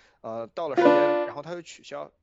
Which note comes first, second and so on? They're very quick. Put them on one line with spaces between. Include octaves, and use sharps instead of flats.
F4 B4 D4